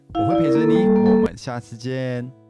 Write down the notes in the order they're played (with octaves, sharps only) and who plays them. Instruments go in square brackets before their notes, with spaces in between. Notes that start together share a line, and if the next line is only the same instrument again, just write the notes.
[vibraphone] E4 F5
E4 D5
A#4
A#3
A4
G3 A4
A#3
A4